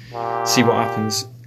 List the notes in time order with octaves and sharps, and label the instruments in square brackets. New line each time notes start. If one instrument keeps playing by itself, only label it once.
[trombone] A#2 [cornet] G4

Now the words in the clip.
see what happens.